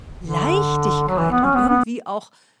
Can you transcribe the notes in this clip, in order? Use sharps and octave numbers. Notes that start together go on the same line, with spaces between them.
D3
F#3
E3
B3
C#4
B3
B3